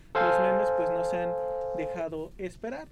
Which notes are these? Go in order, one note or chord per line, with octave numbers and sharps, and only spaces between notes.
A4 C5 F5 G#5